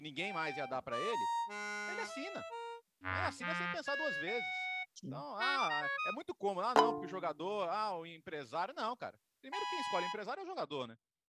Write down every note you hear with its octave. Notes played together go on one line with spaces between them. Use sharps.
G5
D5
A#5
G#3
E5
A#4
F#2
F3
C#5
F#5
F#4
D6
A#5
C#5
D#6
D3 F4 B5
G#5 B5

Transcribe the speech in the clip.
ninguém mais ia dar para ele, ele assina. Mas assina sem pensar duas vezes. Sim. Então, ah, é muito cômodo. Ah, não, porque o jogador, ah, o empresário. Não, cara. Primeiro, quem escolhe o empresário é o jogador, né?